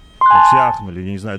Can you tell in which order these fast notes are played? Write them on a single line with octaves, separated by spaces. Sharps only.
C6 F#6 G#5 A5